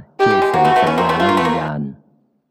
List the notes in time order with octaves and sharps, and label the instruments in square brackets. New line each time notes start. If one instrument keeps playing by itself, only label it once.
[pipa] D#3 [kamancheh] G4
[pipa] E3
G#3
[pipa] A#3 [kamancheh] F#4
[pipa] A3 B3
A3 B3
B3 C#4
A#3 C4
A3 B3
[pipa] A3 [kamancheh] F4
[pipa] A#3
A3 B3
A#3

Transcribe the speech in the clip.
ช่วยเสริมสัญญาและวิญญาณ